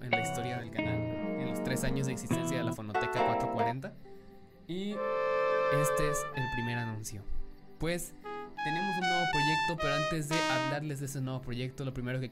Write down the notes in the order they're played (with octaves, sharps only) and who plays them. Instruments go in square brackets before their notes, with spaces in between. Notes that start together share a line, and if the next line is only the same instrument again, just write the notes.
[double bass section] G1 C3 E3 [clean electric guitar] C#5 F#5
[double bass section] F2 A#2 C#3 [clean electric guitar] D#4
[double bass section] F#3 G#3 A#3
[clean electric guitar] B2 E3 E4
[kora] F#4 A4 E5
G3 A#3 C4 E4
A#3
[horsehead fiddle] A4 D5 [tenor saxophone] C5
[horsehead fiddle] A5
[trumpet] G#4
G#5
F#5
A5
D#5
D#4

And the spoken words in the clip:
en la historia del canal. En los tres años de existencia de la Fonoteca 440. Y este es el primer anuncio. Pues tenemos un nuevo proyecto, pero antes de hablarles de ese nuevo proyecto, lo primero que